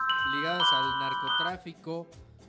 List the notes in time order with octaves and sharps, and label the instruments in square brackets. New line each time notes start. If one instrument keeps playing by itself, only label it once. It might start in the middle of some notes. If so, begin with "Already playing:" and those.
Already playing: [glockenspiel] C6 E6 G6
F#7
B5 D6 F#6 G7
A#5 D#6 F#6 G7